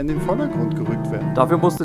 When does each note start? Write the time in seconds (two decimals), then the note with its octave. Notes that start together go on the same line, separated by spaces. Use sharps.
0.09 F4
0.15 D#3 F#3 A3 F#4
0.26 F4
0.38 E4
0.50 D#3 F#3 A3 E4
0.85 C3 D#3 F#3 A3
1.20 C3 D#3 F#3 A3 D#4
1.56 D3 G3 B3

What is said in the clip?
in den Vordergrund gerückt werden. Und dafür musste